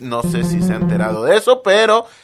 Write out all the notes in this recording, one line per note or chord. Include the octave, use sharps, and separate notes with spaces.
F3
F3
F#3
F3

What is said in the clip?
No sé si se ha enterado de eso, pero